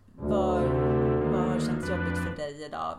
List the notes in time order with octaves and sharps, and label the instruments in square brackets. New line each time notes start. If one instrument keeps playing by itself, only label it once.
[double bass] D2
[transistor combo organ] C3 A3
D3 D#3 A#3
F2 D4 B4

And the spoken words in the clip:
vad vad har känts jobbigt för dig idag?